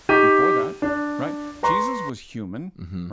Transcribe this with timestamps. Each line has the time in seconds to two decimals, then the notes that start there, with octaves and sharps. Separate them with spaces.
0.09 D#4 G4 C#6 D#7
0.82 D4
1.63 B4 A#5 C6 C#6